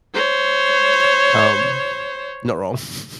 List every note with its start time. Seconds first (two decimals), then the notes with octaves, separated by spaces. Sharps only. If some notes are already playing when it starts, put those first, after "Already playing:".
0.14 C5 C#5